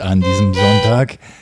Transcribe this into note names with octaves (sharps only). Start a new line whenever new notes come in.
C5
B4 G5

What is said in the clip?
an diesem Sonntag,